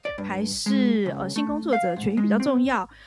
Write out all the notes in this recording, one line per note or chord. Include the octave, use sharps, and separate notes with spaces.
D5
G2
G#3
C#2
A3
F5
G#2
G#3
C4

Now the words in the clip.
还是呃性工作者权益比较重要？